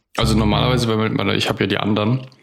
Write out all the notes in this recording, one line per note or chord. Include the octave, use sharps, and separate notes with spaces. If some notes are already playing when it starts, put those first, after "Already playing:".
C2 C3
D2 D3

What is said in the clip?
Also normalerweise, wenn man, ich habe ja die anderen,